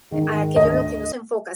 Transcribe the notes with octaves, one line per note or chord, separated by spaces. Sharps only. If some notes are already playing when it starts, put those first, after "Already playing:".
G#2 D#3
D2 D#5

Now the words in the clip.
a aquello en lo que uno se enfoca.